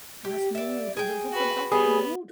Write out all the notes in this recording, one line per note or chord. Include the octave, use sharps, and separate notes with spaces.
G4
D5 E5
G#4 G5
F#4 B4
G3 B3 G#4 C#5